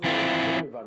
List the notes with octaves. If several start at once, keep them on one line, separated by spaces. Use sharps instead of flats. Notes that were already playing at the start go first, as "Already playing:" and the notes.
E3 C4 E4 F4